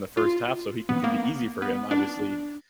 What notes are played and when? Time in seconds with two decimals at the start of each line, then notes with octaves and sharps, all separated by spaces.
0.17 F4
0.89 B3
1.04 A#3
1.62 B3
1.91 D4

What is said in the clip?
the first half, so he can be easy for him. Obviously,